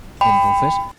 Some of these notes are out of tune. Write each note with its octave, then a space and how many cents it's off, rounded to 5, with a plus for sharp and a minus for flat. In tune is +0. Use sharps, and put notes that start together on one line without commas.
G5 +20 B5 +25